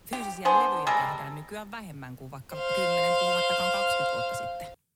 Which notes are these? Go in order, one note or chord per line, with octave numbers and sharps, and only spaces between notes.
G4
B3 D4 G#4 C5
G3 G#3 A4 A#4
C5 F5